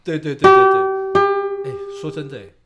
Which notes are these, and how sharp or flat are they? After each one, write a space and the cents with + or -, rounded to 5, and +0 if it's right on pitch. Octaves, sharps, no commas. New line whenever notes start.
G4 -30
G4 +30